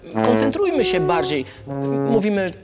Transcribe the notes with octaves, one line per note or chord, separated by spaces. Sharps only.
A2
F#4
C#3